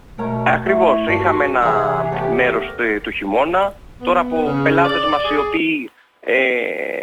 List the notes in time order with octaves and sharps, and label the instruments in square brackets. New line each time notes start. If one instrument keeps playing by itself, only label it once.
[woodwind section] B2 A3 [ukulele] A#4 C#5 A#5
[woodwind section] A3 E4 [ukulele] C#5 E5 F#5
[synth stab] G2 B6 C7 [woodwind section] F#4 [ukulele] A4 A#4 D5
[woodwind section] C3 E3 [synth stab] G#4 E5 F#5 [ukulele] A#5 B5
[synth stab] A3 B3 G4 [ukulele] C#5 G5
[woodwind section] A#4
[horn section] B3
C#3
D5
G#4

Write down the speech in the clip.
Ακριβώς, είχαμε ένα μέρος του χειμώνα, τώρα από πελάτες μας οι οποίοι ε,